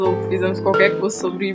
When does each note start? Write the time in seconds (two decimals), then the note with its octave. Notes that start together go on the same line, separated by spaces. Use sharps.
0.04 G#2 A4 G5
0.74 D#3 A4 B4 D#5
1.14 E2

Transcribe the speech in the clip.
ou fizemos qualquer curso sobre